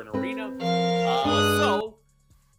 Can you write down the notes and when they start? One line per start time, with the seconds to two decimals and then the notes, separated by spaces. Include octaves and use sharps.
0.13 C4 B4
0.60 F3 A#4 F5
1.25 G2 G#3 D4 D#6 F#6